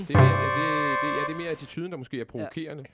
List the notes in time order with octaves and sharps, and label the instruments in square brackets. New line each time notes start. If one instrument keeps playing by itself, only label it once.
[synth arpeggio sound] G2 C3 [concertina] C5 D5 C#6